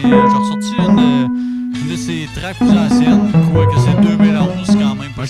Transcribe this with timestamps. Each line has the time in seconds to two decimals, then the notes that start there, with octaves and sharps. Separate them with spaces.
0.04 B3
0.12 G#3 B4
0.78 F#3
0.89 G#3
0.97 B3
2.61 B3
2.69 G#3
2.91 B3
3.07 B3
3.12 G#3
3.34 E3
3.54 G#2 B4
3.76 B2
3.87 F#3
3.98 G#3
4.19 G#3
4.40 F#3
4.69 G#3